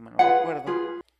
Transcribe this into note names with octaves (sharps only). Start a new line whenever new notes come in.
F4 G#4 B4 F#5
F4 G#4 B4